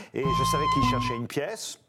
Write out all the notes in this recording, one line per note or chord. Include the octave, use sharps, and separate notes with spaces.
A1 E3 C6
G1 A#2 B3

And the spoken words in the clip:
Et je savais qu'il cherchait une pièce.